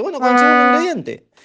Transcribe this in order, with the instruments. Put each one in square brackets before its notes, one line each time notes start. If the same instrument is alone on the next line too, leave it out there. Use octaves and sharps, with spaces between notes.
[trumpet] B3